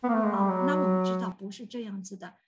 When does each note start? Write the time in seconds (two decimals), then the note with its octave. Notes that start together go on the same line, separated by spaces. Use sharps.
0.04 B3
0.09 A#3
0.14 A3
0.24 G#3
0.34 G3
0.49 F#3